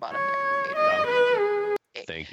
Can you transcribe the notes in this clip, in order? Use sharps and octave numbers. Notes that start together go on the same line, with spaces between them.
C#5
D#5
B4
G#4